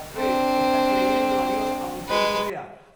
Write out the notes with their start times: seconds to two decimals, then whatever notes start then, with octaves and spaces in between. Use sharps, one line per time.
0.16 C4 D4
2.08 G#3 B4